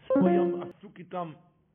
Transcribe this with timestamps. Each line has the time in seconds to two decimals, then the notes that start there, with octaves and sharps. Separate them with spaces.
0.10 C5
0.16 C#4
0.21 F#3
0.26 F4